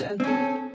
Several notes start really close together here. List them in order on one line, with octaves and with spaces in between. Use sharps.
C4 C#4 A4